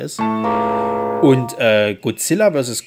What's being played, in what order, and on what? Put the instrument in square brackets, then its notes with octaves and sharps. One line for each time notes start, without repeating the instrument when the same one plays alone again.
[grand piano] A2 A5 [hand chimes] C#6
[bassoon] C#2 [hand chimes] F5 A#5 D6